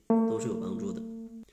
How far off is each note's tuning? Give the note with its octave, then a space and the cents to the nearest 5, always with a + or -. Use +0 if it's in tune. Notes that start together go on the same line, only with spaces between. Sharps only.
A3 +45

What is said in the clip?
都是有帮助的。